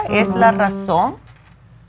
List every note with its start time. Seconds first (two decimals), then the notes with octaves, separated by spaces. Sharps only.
0.08 G#3
0.19 G3
0.30 F#3
0.39 G3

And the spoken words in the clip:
¿Es la razón?